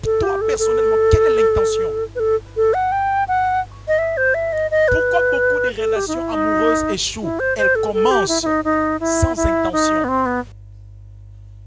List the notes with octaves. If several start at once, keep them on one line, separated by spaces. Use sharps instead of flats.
A4
G4
A4
A4
B4
A4
A4
F#5
G5
F#5
D#5
E5
C5
E5
D#5
D#5
B4
A4
G4
D#4
E4
D#4
E4
C5
C5
A4
A4
G4
E4
E4
D#4
D#4
E4
E4
D#4
B3
C4
B3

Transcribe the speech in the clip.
toi, personnellement, quelle est l'intention? Pourquoi beaucoup de relations amoureuses échouent? Elles commencent sans intention.